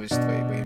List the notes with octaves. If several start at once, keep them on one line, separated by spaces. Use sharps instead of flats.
B2 D4